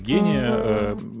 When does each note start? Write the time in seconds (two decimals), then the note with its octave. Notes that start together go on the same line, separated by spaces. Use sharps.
0.11 G#3
0.46 A3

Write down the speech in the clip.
гения э,